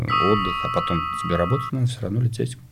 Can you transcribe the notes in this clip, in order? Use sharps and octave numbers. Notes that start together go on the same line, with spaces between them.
C#6 D#6 E6 B6